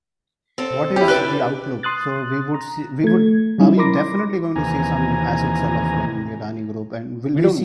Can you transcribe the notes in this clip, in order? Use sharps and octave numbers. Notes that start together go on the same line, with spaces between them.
C4 A4
C#4 E4 G4
D3 D4 B4 F#6
C6 D#6 F#6 A6
A#5
A3 G#6
F#3 G3 C#4 D#4 E4
A#4 B5 C6 D6 A#6
D#2 C3 E3 G#5 A#5